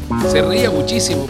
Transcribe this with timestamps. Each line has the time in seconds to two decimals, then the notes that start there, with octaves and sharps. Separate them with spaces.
0.10 A#2
0.21 G#2 G#3 F#4 C#5